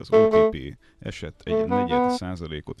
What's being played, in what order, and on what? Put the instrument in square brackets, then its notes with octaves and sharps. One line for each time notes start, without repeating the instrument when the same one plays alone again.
[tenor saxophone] A3
A3
A3
B3
B3